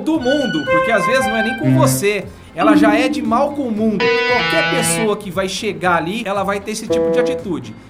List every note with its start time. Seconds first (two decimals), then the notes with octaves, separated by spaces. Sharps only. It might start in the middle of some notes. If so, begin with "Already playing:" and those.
0.21 F#6
0.67 C5
1.21 G5
1.63 C3
2.61 D4 D#4
4.00 B3 A#4
4.39 E3
6.90 E3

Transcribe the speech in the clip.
do mundo, porque às vezes não é nem com você, ela já é de mal com o mundo. Qualquer pessoa que vai chegar ali, ela vai ter esse tipo de atitude.